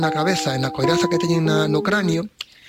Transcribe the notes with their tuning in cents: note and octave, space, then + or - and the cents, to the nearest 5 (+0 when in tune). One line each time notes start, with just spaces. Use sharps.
D#4 -10 B4 -40 G5 +0
F4 -5 B5 +15
A3 -40 G#4 -30